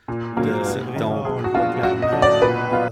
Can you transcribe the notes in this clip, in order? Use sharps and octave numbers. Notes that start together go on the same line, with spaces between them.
A#2
F#3 A#3
G#1
F#2 D#3
B1 G#4
F#4
A#2 F3 B3 D4 F4
F#2 F#4
D#5
D3 F#3 D4
D5
A#2 B4
F#3 B3 F4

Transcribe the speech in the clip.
Oui, c'est vrai. donc- Ah, on le voit clairement. Ah,